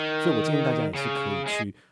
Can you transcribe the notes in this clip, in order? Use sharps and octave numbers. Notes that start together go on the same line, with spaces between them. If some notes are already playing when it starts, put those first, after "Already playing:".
Already playing: D#3
C#3
G#3